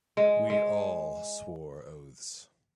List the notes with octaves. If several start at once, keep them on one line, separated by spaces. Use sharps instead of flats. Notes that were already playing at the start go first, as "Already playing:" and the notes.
G#3
G#3